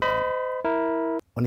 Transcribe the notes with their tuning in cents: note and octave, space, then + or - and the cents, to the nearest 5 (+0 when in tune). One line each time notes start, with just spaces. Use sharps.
C5 -35 D#5 +0 B5 +10
E4 -10 A#4 +0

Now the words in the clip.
werden. Und